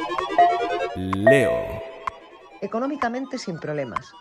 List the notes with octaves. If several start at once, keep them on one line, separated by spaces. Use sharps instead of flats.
F5
E5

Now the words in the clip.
Leo. Económicamente sin problemas.